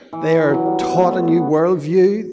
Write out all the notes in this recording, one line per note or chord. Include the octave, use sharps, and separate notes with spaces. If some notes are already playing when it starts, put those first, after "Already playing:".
E3
E3
F#3
G3
B3
A3
B3
A3
B3